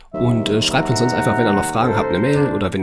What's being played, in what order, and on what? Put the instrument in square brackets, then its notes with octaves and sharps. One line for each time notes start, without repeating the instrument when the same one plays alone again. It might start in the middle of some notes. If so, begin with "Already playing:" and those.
[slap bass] D1 F#3 [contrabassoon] D#2 [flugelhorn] E5
[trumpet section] A#4 F#5 A#5 [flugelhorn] E5
[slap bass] A2 C3 E3
[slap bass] F#1 C#4 [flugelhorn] A4 [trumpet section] A#4 C5
[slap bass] F#1 D2 C4 [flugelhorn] D4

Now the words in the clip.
Und äh, schreibt uns sonst einfach, wenn ihr noch Fragen habt, eine Mail oder wenn